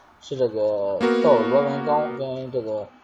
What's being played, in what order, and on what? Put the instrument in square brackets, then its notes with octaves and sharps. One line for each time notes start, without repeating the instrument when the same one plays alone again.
[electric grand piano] A#3 B3 F#4 A#4